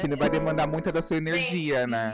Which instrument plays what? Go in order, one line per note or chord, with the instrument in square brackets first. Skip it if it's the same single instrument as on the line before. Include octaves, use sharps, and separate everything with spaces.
[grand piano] A3 C#4 E4 B4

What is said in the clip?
que não vai demandar muito da sua energia, Gente, né?